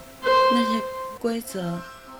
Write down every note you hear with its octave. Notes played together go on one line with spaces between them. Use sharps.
C5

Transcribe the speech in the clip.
那些规则，